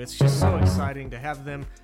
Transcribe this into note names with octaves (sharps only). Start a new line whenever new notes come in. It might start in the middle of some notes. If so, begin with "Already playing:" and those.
C#3
F#2
F#2